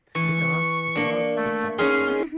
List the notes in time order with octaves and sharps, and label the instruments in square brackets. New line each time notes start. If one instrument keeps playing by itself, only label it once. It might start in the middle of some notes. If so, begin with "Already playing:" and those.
[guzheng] E3 [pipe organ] C#6
[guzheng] A#3 D4
[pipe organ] A3
[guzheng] C#4 D#4 G#4 [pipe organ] C6 F6